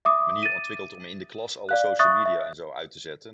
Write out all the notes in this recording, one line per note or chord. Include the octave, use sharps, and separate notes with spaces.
E5 D6 D#6
A6 D#7
D5 F5 F#6
E5 C#6 D#6 F#6 A6
E5